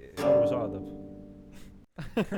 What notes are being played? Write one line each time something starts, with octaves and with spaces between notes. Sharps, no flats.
F#2 D3 G3 A#3 B3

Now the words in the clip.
arusaadav